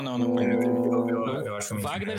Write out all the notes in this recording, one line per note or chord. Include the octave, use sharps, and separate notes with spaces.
A#2 B3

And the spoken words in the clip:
não, não, pra mim também. Eu, eu, eu, eu acho Wagner,